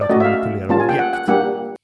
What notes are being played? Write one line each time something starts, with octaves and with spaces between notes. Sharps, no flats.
D5
A3 C#4 F#4 D#5
E5
F5
G3 A#3 C#4 F4 A5
G#5
G5
F#5
F#5
G3 A#3 D4 G4 F#5